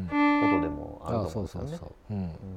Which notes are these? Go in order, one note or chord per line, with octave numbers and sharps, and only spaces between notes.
D4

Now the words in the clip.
ことでもあると思うんですよね。